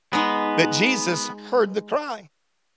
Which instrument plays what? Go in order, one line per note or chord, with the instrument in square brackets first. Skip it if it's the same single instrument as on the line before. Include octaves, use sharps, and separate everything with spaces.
[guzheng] G#3 D#4 [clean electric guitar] B3